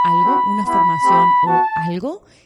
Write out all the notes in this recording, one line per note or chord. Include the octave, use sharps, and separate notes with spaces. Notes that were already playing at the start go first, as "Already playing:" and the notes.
Already playing: B5
C4 F#4
B3 E4 G4 B5
A3 C4 G4
B3 F#4 A5